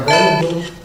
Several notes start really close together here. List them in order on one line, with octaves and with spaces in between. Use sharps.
A5 E5 B5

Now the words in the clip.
valuable